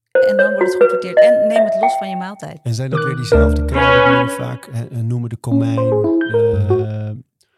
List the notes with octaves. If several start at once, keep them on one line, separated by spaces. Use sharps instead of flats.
C5
C#5
F#4
B4
D#5
E5
G5
D#3 D6 F#6
D2 D4 A#4
C#4 B4
C#4
C5
G#4
E4
G6
A#4
G2
F#4